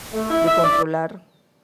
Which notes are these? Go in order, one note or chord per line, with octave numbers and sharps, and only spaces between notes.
A3
E4
E5
D5